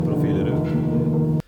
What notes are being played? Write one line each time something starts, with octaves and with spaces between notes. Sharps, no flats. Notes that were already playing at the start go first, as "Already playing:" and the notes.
Already playing: F1 D#2 D#3
D3
F1
D#3
A#3
A#3
D#3